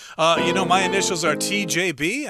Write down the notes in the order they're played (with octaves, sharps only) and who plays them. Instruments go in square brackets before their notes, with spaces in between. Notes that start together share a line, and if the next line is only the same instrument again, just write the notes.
[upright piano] C2 C3 F3 A#3 [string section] B4
[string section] A4
[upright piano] D#3 G#3 C4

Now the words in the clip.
Uh, you know, my initials are TJB.